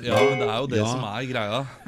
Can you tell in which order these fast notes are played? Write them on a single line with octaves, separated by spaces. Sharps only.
C5 G5 F#5 G#4